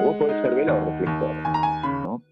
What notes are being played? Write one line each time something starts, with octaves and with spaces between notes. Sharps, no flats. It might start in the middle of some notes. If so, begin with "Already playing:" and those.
Already playing: G#3 F#5
D#4
D#2
D#2
D#2 G#5
A#5
G#5
C#3 B5